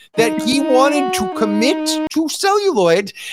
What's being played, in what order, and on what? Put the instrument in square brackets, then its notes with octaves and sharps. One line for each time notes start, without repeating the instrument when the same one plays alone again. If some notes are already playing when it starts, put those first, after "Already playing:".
[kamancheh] D#4
D#4
F#4
D#4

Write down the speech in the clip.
that he wanted to commit to celluloid,